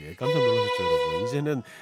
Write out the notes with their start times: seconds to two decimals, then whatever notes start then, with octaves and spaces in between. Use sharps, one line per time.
0.24 B4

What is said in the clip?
예, 깜짝 놀라셨죠, 여러분. 이제는